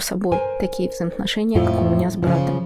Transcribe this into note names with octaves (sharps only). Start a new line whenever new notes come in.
A#4 C5 G#5
F2 A2 F3 A3 F4
C#3 F3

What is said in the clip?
собой, такие взаимоотношения, как у меня с братом.